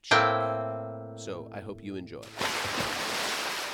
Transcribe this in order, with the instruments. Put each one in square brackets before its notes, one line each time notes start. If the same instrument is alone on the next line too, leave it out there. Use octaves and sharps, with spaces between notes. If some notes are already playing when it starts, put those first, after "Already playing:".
[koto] A2 A#3 C4 E4 G5